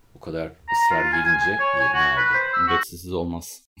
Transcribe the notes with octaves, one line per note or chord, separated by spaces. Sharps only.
A#5
F4
G#5
G#5
G#5
C#5
G#5
F#4
B4
C5
E6
F#4